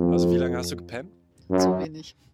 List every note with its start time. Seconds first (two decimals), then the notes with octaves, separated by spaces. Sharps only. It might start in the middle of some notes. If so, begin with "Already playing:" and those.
Already playing: F2
1.51 F#2